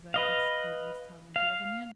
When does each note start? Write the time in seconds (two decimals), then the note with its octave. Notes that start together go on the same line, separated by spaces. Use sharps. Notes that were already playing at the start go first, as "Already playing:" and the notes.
0.14 B4 D#5 F5
1.36 F5